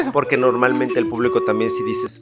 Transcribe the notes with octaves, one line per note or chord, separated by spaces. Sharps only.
B4
A4
F#4
D4
F#4
E4
E4
F#4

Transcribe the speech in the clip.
eso. Porque normalmente el público también si dices,